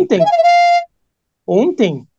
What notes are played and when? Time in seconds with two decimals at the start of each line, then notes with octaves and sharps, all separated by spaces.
0.19 E5
0.25 G#5
0.31 F5
0.37 E5
0.43 F5